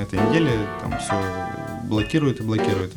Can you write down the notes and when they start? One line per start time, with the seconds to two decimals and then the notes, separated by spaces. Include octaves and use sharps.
0.17 F3 A3 A#3 F#4 A4
0.91 C2 F5
1.09 E5 G5 B5 D6 A6
1.98 A6 D#7 F7
2.58 F#3 G3 A#3 G4